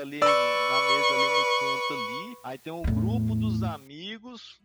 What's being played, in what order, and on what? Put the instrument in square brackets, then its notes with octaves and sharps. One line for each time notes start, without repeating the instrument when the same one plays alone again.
[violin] B4 C#6 [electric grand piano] D5 E6
[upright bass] E2 A2